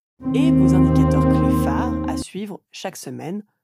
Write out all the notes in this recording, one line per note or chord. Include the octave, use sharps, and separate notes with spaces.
D#2 C4